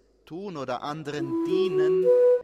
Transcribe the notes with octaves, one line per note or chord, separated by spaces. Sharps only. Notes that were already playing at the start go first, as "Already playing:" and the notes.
E4
F#4
F#4
B4